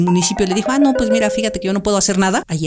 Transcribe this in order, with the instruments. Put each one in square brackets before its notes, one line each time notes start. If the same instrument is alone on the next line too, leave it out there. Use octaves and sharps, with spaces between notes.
[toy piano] A#5
G5
F5
G5
D#5
D#5
C5
C5